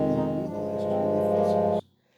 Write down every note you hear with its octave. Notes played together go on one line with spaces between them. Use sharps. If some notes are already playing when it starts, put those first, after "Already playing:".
Already playing: F2 D#3 G#3
D#4
G2 F3 G#3 D4
C4
A#3